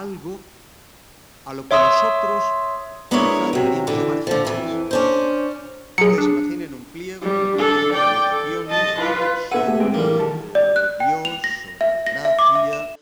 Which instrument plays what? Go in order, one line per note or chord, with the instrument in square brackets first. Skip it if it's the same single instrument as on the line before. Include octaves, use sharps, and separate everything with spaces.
[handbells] C#5 E5 C6 D#6 E6
[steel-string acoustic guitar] G#3 B3 D4 E4 A#4 C#5
C3 F#3
D3 E3
D3 F3
F2 E3
C#4 D4 C5
[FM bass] F#3 [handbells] G#4 C#7
[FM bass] D4
[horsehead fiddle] G3
D4 A4
D5 G5
A4
D#5 A5
F4 B4
[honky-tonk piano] B3 D#7 [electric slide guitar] G#4 F#5 [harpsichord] A4 E5
[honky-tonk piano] A3 B3 G4
[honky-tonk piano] G#3 G#4 [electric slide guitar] C4 B4 G5
[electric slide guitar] A2 D3 E3 [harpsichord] G3 A#3
[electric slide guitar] D#3 G4 A4 [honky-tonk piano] A5
[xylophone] D5
F#6
G5
F7
A#6
E5
A#6
E5
D6
E5
E7